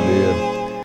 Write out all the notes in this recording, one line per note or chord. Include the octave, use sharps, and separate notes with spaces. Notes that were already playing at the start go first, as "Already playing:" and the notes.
Already playing: A#2 G3 C#4 E4 G#4 C5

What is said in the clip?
Det är,